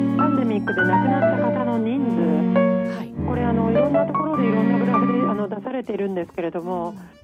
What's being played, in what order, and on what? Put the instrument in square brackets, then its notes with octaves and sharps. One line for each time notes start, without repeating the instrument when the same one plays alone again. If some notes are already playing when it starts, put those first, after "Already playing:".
Already playing: [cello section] A#2 G3 C#4
[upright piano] E6
G6
[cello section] A#2 G3 B3 D4 [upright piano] F#6
[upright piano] A#5
G5
E5
D5
[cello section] A#2 F#3 A#3
[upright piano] C#5
[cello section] E2 D3 G3
[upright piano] D5
E5
C#6
[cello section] C#3 G3 C#4 [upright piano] D6
[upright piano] D6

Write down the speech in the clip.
パンデミックで亡くなった方の人数、はい、これあの、いろんなところでいろんなグラフであの出されているんですけれども、うん、